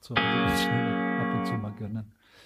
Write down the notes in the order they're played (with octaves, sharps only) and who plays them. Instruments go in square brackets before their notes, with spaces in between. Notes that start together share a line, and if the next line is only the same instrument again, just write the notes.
[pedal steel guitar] F#3 A#3 C#4 G#4